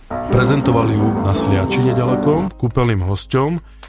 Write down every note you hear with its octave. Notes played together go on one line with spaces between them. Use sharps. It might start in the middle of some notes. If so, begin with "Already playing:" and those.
B1
B2 G3 C4
F#1
F#2 F#3 C4
A1
A2 G3 B3
G1
F#2 E3 A3
C3
G3 B3 F#4
B1
B2 G3 D4 F#4
G1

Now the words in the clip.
prezentovali ju na Sliači nedalekom kúpeľným hosťom